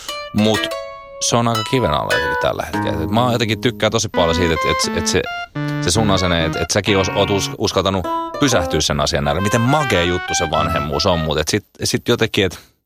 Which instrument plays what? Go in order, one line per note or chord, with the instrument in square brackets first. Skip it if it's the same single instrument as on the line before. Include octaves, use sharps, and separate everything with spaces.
[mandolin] D5
C5
A#3 E4 D5
C#5
B5 E6
B4 C#5 A5 B5
[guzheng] G#2
[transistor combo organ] B3
C5
A3
F5
D3
D2
C#5
D#3
F5
[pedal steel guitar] C#3 F#4 A#4 G6
[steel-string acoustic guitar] E4
D5
C4
[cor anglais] C5
C5
F5
G4
G3
F#4
G5
E5
E5
E5
D#5